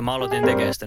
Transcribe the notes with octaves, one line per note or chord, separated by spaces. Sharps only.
G4
G#4
G2 G3 C4 A#4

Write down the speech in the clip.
mä aloitin tekemään sitä